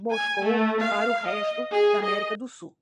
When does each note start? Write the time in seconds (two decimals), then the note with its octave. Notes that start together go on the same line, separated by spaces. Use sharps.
0.12 G#5
0.43 A3
0.81 F5
1.27 D#5
1.71 G#4
2.03 D#5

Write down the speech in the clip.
Moscou para o resto da América do Sul.